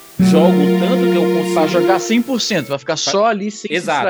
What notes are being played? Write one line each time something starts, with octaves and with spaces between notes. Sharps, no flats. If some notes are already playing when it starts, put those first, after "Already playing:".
F#3 A3 F4 A#4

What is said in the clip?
jogo o tanto que eu consigo. Pra jogar 100%, pra ficar só ali sem Exato.